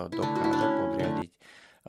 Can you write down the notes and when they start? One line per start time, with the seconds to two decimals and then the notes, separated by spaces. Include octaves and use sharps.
0.12 E4
0.22 D3 A3 D4
0.36 F#4
0.44 E4
0.53 D4
0.61 C#4
0.99 D3 A3